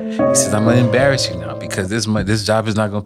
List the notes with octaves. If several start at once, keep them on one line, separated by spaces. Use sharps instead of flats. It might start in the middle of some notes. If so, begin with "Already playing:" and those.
Already playing: A3 C5
C3 C#5 D#5
A2 C5 D5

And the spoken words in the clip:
He says, "I'm gonna embarrass you now because this mo- this job is not gonna